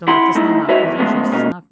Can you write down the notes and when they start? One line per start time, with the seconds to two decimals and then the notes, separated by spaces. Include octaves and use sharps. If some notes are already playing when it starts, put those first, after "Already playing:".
0.08 E4 F#5 B5 C6
0.35 A3 D#4 E4
0.69 F#4 B4 C#5 D#5 E5
0.82 E2 E3
0.98 F3 F#3 G#3 A3 B3 C#4
1.32 B2 A#3 C#4 D#4